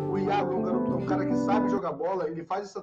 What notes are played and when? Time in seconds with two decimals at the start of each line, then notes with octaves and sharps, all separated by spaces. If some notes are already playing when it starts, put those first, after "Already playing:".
Already playing: G1 G2 D3 F#3 G4 A4 C5
0.09 F#4
0.25 F#4
0.40 C4
0.57 A3
0.72 B3
0.88 C2 C3 G3
1.09 D4
1.30 B3
1.51 B3